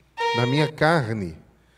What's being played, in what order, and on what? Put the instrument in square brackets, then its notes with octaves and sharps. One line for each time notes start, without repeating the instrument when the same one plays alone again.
[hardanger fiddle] A#4